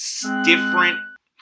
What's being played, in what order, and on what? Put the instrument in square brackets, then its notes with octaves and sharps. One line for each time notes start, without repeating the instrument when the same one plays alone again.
[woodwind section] G#3 C4 [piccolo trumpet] F#6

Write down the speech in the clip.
different